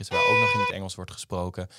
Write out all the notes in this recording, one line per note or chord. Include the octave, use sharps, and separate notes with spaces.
B4